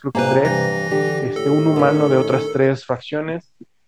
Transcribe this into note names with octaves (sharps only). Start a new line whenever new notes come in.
G1 C3 A#3 B4 G#5 A#5
G2 E3 A#6
D3 G4
A2 A4
D#3 C#4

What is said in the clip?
creo que tres, este, un humano de otras tres facciones.